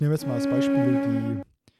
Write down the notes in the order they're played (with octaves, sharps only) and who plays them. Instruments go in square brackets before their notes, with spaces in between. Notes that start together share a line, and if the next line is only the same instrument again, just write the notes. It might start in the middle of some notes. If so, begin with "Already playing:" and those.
[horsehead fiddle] C#4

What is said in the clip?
nehme jetzt mal als Beispiel die,